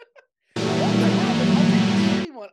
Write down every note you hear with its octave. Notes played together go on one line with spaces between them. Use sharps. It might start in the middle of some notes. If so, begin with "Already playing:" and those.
G2 A#2 E3 F#3 G3 A3